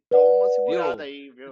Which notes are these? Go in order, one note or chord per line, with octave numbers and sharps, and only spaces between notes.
B4 D5 F#5